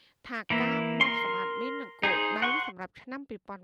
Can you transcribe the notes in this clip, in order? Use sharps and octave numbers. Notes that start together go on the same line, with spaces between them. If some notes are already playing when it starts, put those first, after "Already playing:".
E3 A#3 E5
A#4 C6
D#4 G#4 C5
F#5 C6 C#6